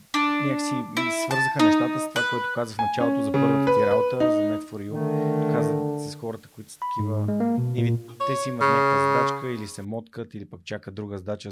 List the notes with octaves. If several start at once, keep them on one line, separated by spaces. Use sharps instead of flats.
D4
E4
A5
D#4
B4
G#5
C#4
C#3
B4
B4
D#4
D3 D#3 A3
B5
G#2
G#3
A#3
B2
A#2
C#5
C#3